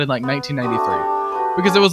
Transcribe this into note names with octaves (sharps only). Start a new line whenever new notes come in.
B3
C4 D4 F#4 D#6
A3
D4 G4 A4
F#4 B4
C#4 F#4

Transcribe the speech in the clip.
in like 1993 because it was